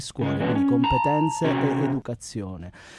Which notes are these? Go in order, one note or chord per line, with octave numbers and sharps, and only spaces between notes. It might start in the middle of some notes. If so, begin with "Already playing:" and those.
C#3 F3 G#3
E3 F#3 G#3 B3 C#4 D4
C#4
A5 A#5
C3 C4 C#4 F#4 G#4 A#4